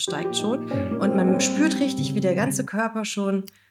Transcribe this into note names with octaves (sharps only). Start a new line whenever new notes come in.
F3 G4
G4
A#2
D#4
A#2
A#2 C#4
A#2 A#3
C4
G#3
C#4
G3 C4
G3
G3
C#3
G3
C#3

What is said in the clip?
steigt schon mhm. und man spürt richtig, wie der ganze Körper schon